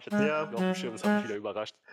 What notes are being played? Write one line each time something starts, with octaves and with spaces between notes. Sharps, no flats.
G#3
F#3
G#3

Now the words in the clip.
Ich hatte ja. auf dem Schirm, das hat mich wieder überrascht.